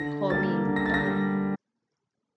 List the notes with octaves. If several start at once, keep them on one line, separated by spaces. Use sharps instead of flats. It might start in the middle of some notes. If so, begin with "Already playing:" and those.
Already playing: D3 A#6
G3 A#3 A6
D3
A#6
A6
A#6
G3